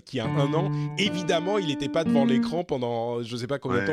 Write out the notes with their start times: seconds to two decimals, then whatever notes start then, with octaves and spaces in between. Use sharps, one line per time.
0.24 D3
1.06 D4
2.06 A#3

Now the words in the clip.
qui a un an. Évidemment, il n'était pas devant l'écran pendant je sais pas combien de temps.